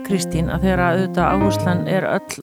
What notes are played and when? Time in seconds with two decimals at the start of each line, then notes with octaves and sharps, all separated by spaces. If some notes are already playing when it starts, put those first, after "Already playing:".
Already playing: C4
0.10 F3
0.33 C2
0.53 C2
0.75 C3
0.98 F3
1.20 C2
1.29 D4
1.41 G#2 D#4
1.62 D#3